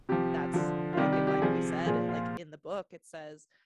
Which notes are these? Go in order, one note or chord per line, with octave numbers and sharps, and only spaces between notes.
C3 F3 G4
D3 F3
F4
C3 D#3 G3 G4
G4
G4
C3 F3 G#4
A#2 F3 G#4
F4